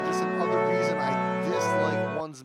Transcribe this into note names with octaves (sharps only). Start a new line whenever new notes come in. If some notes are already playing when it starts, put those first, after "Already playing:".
Already playing: B2 F#3 A3 F#4
B2 F#3 A3 A4
B2 F#3 A3
A2 F#3 A3 B4